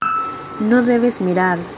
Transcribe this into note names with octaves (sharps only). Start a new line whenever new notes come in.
E6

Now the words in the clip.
No debes mirar,